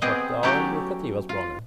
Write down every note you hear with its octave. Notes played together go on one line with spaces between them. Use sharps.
B3 C4 G4 G#4 D#5
F#3 A3 C#4 E4 F#4 G4
F4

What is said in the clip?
Så att ja, hon brukar trivas bra nu.